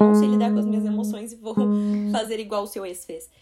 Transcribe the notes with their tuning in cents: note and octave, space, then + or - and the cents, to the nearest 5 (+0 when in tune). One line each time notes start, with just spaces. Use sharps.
G#3 +20
G#3 -5